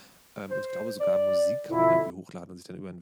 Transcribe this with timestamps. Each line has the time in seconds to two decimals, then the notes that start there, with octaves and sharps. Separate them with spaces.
0.50 C5
1.00 D5
1.69 F2 B2 D3 E4